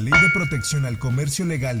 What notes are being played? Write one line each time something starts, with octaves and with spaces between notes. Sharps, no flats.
F6 C#7